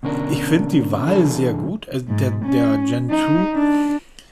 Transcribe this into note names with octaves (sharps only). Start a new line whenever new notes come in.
B2 D3 C#4 D4 A#4
C2 E3 D4 G#4 A4 B5
G#2
C#4
D#4
D4